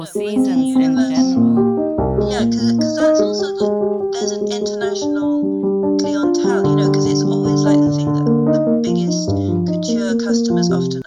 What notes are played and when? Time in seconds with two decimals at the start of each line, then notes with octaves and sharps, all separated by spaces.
0.15 G#3
0.36 C4
0.56 C4
0.75 C4
0.97 C4
1.17 C4
1.36 A#2
1.56 G4
1.77 D#4
1.98 C2
2.18 G#3
2.38 A#2
2.59 A#2
2.78 D#4
3.00 D#4
3.19 G#3
3.39 G4
3.60 G#3
3.81 G4
4.00 G4
4.21 G#3
4.41 G#3
4.61 G#3
4.82 G4
5.01 D4
5.22 D4
5.42 G3
5.63 G3
5.83 D4
6.04 D4
6.23 F4
6.44 G3
6.64 D3
6.85 G3
7.05 D3
7.24 G3
7.45 D3
7.66 D4
7.86 D3
8.07 D3
8.26 A#3
8.46 D#4
8.66 A#3
8.87 F3
9.07 D#4
9.27 G2
9.48 F3
9.68 D#4
9.88 A#3
10.09 A#3
10.29 A#3
10.50 F3
10.69 C3